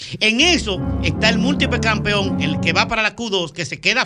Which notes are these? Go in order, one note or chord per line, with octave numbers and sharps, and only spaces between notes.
C#2 A#2
G1 C#2 F#2 F3 C4 C#4
D#2 D3 F3 F#3 A3 C4
E2 D3 A3
G1 F#2 A2 D3 C4 C#4
B2 G3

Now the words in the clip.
En eso está el múltiple campeón, el que va para la Q2, que se queda